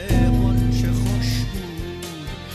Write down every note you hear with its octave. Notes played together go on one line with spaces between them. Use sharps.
F#1 A2 B3